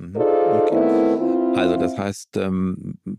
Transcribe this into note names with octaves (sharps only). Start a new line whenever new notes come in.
D#4 F4 G#4 A4 C5 D5
D#3 A3 B3 C4 E4
C4 E4 F4